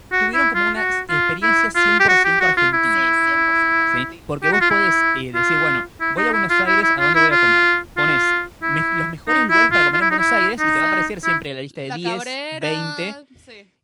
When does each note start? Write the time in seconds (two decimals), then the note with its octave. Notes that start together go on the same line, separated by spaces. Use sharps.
0.12 F#4
0.34 E4
0.55 F4
0.77 F#4
1.10 F4
1.43 E4
1.76 F4
2.00 G4
2.08 F#4
2.24 G4
2.40 F#4
2.57 F4
2.73 E4
4.43 G4
4.52 F#4
4.61 F4
4.70 E4
5.35 F4
6.01 E4
6.17 D#4
6.33 E4
6.50 F4
6.67 E4
6.82 E4
6.99 F4
7.15 E4
7.31 F4
7.97 F4
8.63 E4
9.28 D#4
9.50 E4
9.72 F4
9.93 F4
10.01 E4
10.11 D#4
10.19 E4
10.59 D#4
11.24 E4